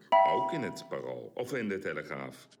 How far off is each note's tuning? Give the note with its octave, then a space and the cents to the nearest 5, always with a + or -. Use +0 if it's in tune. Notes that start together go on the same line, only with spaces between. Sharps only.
E5 +15 G5 -35 B5 -30